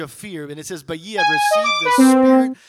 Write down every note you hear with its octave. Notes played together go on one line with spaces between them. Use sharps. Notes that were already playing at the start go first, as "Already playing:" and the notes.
G#5
D#5
D6
B4
C4